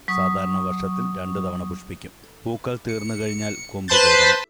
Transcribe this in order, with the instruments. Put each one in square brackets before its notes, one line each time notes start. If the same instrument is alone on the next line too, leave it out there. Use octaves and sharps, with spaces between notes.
[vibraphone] F#3 C#6 D#6
[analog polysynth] C#7
B4 C5 A5 C6 G6 A6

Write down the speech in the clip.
സാധാരണ വർഷത്തിൽ രണ്ടു തവണ പുഷ്പിക്കും. പൂക്കൾ തീർന്നു കഴിഞ്ഞാൽ കൊമ്പ് കോതണം.